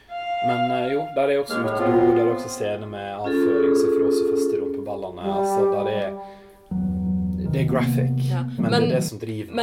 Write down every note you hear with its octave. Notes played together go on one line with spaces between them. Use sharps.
F5
D#2 G#3 A#3 G#4 F6
A2
F3 B3 C4 F4
C#4 F4 G#4 A4
G3
G1 E2 F#3
G#1 D2 C3 D#3
C3 A#3 B3
D#3 F#3 A3 B3
D3 E3 G3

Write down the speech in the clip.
Men uh, jo, der er også utedo, der er også scener med avføring som fråser fast i rumpeballene. Altså, der er Det er graphic, Ja. men, Men- det er det som driver meg.